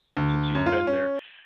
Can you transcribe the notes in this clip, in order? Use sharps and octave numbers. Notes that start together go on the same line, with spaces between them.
D2
F#2
F4
C#4